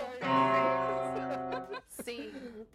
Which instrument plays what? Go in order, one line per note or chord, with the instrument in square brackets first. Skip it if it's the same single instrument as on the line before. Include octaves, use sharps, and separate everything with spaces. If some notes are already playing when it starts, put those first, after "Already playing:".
[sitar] C3 F#3